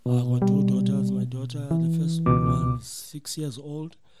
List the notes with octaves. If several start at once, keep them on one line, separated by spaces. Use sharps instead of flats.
B2
G3
E3
C#2 B2 D6